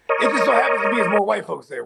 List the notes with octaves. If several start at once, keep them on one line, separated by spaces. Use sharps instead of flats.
A#4 C#5 D#5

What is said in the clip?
It just so happens to be as more white folks there.